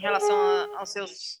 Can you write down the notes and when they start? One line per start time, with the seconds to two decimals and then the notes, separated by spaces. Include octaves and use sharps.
0.03 D5
0.08 A4
0.14 G5
0.19 G#4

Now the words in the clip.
relação aos seus